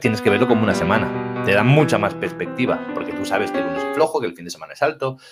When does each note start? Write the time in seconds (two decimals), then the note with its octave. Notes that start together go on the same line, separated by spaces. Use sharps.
0.05 B3
0.27 B3
0.49 A#2
0.71 G3
0.93 B2
1.14 B2
1.36 B2
1.58 B2
1.80 E3
2.02 E3
2.24 E3
2.45 C4
2.67 B3
2.89 D4
3.11 D4
3.33 G4
3.54 C#4
3.76 G#4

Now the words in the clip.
Tienes que verlo como una semana te da mucha más perspectiva, porque tú sabes que el lunes es flojo, que el fin de semana es alto.